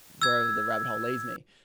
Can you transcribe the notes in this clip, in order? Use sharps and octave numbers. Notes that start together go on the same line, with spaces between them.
E6 G#6